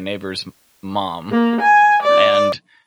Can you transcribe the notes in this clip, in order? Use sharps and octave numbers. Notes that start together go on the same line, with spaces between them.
A#3
G#5
D5